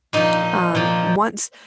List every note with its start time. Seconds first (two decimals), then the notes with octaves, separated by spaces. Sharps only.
0.13 A#2 F3 D#4
0.75 A#2 F3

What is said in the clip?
um, once